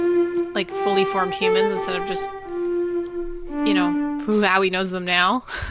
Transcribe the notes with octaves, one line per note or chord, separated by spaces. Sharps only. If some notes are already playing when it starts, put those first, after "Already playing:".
Already playing: F4
G4
A4
G4
F4
D4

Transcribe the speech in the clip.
like fully formed humans instead of just you know who how he knows them now